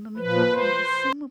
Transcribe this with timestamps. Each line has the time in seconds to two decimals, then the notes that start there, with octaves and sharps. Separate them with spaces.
0.17 F3 B4
0.23 A#2
0.53 C5